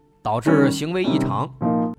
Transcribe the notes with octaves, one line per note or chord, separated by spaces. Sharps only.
D#3 G3 C#4
C3 D#3 G3 C#4
A#2 F3 A#3 D#4